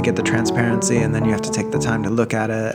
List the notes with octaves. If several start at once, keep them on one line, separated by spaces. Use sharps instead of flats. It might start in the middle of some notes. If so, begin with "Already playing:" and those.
Already playing: F#2 E3
A2
F#3
G3
D2
A3
A3
D2